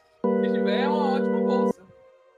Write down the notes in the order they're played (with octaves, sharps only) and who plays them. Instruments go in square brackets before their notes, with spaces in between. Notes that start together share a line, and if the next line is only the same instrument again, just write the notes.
[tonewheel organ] G3 A#3 B4